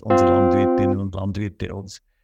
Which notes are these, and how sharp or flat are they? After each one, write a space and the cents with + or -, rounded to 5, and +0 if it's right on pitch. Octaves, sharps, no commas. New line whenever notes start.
C4 -15 F4 +0